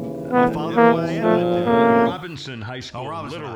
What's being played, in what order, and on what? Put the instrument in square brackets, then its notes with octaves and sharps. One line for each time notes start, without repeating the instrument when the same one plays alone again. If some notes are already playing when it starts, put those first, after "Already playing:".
Already playing: [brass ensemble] D#2 C#3 E3
[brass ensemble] A#1 G#2 E3 A3 [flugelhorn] B3
[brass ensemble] E2 C3 E3 [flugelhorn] A#3
[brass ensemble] B1 A#2 F3 [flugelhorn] A3
[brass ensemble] C3 F3 A3 C#4 [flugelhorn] A#3